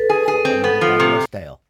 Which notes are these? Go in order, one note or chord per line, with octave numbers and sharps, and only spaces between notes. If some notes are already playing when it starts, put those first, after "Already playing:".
Already playing: A4 B4
G#4
G#4
C4
B3 A4
F3
C3